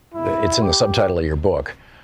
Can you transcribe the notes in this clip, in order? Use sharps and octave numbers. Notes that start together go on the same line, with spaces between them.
E4
G4